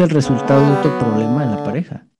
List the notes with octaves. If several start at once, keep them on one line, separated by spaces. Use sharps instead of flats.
C#3 B3
A3
G3
F#3
D3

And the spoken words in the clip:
el resultado de otro problema en la pareja.